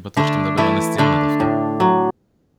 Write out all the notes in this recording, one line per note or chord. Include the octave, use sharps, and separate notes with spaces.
D3 A3 D4
E3 A3 E4
D3 A3 D4
A2
F#3